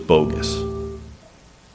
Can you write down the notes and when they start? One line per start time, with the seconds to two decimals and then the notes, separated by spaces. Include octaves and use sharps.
0.12 A1 D2 G4